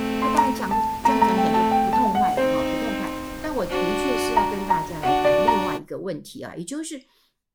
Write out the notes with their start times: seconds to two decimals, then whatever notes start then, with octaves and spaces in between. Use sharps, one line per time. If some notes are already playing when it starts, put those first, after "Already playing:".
Already playing: A3 C4
0.22 C6
0.38 A#5
0.71 A5
1.04 A3 C4 A#5
1.22 A#5
1.37 G5
1.54 A5
1.71 G5
1.93 A5
2.15 F#5
2.37 C4 D#4 C5
3.70 D4 F#4
4.37 A#5
4.70 A#5
5.02 D4 F#4 F#5
5.25 D5
5.48 A#5